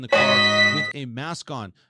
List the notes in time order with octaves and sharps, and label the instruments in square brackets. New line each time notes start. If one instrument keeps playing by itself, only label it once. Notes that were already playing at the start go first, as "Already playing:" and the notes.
[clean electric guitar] G#2 F#4 [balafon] C#5 [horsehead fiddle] D#5 [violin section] B6